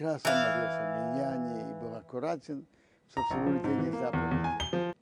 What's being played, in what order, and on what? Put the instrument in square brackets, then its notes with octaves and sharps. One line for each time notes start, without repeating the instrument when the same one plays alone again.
[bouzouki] E3 F5
[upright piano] A#5
A#1
F3
G#2
E3
A#3
E2
E2
G#5
G7
F3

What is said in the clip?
раз он молился в Миньяне и был аккуратен в соблюдении заповедей.